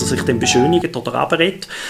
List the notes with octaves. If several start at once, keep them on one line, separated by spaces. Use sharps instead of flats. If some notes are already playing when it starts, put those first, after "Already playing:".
Already playing: F#2 E3 A3 A4
F#5
G#5
F#5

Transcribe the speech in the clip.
er sich dann beschönigt oder abredet.